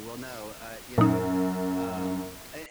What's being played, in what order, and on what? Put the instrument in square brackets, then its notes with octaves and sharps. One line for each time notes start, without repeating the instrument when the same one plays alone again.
[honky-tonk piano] F#2 [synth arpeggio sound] A#2 D#4